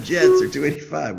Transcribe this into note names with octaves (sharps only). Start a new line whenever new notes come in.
F#4